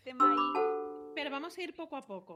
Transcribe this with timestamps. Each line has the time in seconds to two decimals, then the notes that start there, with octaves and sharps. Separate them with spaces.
0.20 D4 G4 C5 C6 E6
0.37 B5 D6
0.55 F#4 A4 C5 F#5 A5